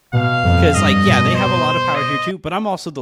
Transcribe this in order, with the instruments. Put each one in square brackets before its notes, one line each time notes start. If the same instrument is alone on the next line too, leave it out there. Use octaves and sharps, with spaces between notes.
[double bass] B2 [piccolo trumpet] F5
[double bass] F2
[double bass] G2 [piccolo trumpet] D#5
[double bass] B2
[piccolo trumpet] C5
D#5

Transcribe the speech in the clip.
Because, like, yeah, they have a lot of power here too, but I'm also the